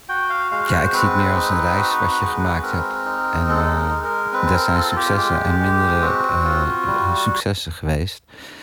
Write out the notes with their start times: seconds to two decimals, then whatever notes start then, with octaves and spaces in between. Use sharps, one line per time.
0.09 F#4 G5
0.30 F5
0.51 G#3 F5
0.72 C5
0.93 C4 B4
1.36 D#4
1.78 F#4
2.20 G#3
2.62 C4 A#4
3.05 D#4
3.48 G#3 A4
3.76 A#4
3.90 G#3
4.04 A#4
4.33 C4 B4
4.54 A#4
4.75 F4 A4
4.96 G4
5.17 G#3 G4
5.59 G#3
6.02 C4 F#4
6.45 F4
6.87 G3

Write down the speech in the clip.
ja, ik zie het meer als een reis wat je gemaakt hebt. En uh, er zijn successen en mindere uh, successen geweest.